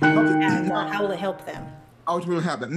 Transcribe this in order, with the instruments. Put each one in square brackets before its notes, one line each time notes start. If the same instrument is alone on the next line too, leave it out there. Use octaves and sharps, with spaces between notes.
[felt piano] D#3 G5 F#6 C#7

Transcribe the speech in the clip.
Okay. And uh, how will it help them? It will help them.